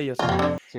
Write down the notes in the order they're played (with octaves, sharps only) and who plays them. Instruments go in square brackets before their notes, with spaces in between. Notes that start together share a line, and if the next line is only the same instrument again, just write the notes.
[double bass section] F2 C3 A#3 [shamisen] F4
[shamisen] G3
D3